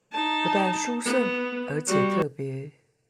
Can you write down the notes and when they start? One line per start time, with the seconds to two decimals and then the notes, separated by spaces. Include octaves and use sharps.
0.13 D#4 A5
1.05 B3
1.88 G3 F#4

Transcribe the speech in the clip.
不但殊胜，而且特别。